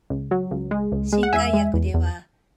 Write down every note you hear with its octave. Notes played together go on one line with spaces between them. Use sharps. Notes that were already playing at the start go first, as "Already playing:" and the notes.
C#2
F#3
C#2
G#3
C#2
G#3
F#5
E2 E5 G#5
G#3
E2
E2